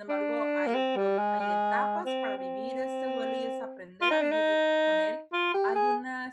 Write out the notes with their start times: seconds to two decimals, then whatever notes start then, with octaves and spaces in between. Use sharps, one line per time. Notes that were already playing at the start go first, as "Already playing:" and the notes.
0.09 D4
0.67 A#3
0.74 C4
0.96 G3
1.18 G#3
1.40 G#3
2.05 C4
2.38 C4
4.01 F4
4.11 D#4
4.21 D4
4.32 D#4
5.32 F4
5.54 G4
5.75 G#4